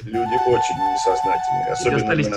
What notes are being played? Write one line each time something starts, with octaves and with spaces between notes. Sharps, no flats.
F#5
A5
F#5
A5
F#5
A5
F#5
A5
F#5
A5
F#5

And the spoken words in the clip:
люди очень несознательные. Особенно остались на...